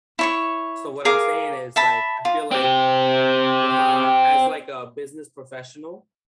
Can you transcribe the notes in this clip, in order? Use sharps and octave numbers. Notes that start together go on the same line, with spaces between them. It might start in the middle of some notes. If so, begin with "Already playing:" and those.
E4 C#5 C#6
G#4 A#4 F5 D6
E5 A5 B5
F4
C4 G4